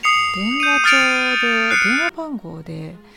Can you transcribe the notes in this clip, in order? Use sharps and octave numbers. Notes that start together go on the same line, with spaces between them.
D#6 C7 C#7 F7
G6 D#7
D#6 F6 A6 C#7 D7 F7
F#6 C7 C#7